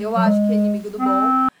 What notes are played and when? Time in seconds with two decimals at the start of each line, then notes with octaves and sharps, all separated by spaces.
0.16 F#3
0.26 G#3
0.99 C4